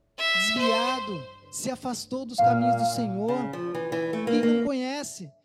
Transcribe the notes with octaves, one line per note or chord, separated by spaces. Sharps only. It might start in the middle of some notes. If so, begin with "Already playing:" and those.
E5
C5
A#2 F5
C#3
F3
E3
E3
A3
A#3
A#3